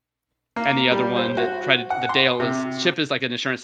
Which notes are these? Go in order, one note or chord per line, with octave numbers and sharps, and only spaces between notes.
A#3
G3
C5
F#4
F#5
C6
C3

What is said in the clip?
and the other one that tried to the Dale is Chip is like an insurance